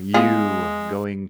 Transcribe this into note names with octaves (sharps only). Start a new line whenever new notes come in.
G#3 B3 F4 G#4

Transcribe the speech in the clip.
you going